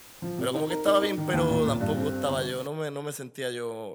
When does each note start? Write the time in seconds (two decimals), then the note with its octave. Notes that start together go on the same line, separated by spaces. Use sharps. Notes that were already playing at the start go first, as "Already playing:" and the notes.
0.22 F3
0.38 C3
0.54 D#4
0.70 A#4
0.85 D#4
1.01 D#4
1.17 D#3
1.33 D#2
1.49 A#2
1.65 A#2
1.80 G2
1.97 C4
2.12 C4
2.28 G1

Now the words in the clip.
Pero como que estaba bien, pero tampoco estaba yo, no me, no me sentía yo